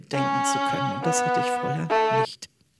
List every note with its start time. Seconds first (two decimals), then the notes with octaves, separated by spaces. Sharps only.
0.14 C#4
1.03 B3
1.90 A3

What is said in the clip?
denken zu können. Und das hatte ich vorher nicht.